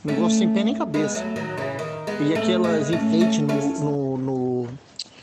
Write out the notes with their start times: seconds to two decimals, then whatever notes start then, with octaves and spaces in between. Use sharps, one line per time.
0.08 A3 C#4
0.94 G#3 B3
1.15 F#3 A3
1.36 D#3 F#3
1.57 C#3 E3
1.79 D#3
2.07 G#3 B3
2.35 A3 C#4
2.64 G#3 B3
2.93 A3 C#4
3.21 A3 C#4
3.49 A3 C#4